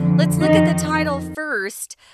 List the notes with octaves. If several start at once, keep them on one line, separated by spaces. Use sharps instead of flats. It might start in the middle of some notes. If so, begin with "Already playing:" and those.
Already playing: F2 D3
F2 D#3 D#4